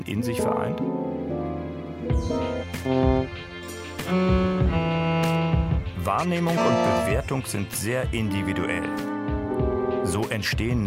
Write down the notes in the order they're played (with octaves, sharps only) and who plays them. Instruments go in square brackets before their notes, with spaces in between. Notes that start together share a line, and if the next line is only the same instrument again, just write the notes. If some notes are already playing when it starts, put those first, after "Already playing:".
[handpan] B3 B4
A3 B3 G#4 A4 B4 D#5
D3 F3 C4 C#4 F#4 A4
D#3 F4 D5
A#3 E4 B4
B3 C4 G#4 A#4 D#5 E5
[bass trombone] C3
[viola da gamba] F#3
E3
[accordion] F3 [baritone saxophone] A#3 [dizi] D5 [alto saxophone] E5
[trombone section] G#3 C4 [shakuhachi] D4
[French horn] B2 [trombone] G4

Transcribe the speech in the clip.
in sich vereint? Wahrnehmung und Bewertung sind sehr individuell. So entstehen